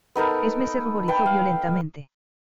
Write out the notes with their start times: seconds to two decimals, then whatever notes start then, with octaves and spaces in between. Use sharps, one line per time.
0.15 B3 D#4 A4 A#4
1.08 B4 G5 A5
1.26 F5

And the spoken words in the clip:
Esme se ruborizó violentamente.